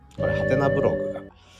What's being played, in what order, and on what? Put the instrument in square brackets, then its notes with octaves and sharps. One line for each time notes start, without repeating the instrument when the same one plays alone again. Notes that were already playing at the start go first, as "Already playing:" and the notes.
[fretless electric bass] G#1 [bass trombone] G2 [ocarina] C#5 [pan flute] D5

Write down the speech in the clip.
これ、はてなブログが